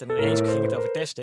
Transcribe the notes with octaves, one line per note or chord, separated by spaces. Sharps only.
A4
A2 A#4
C5
B4
A#4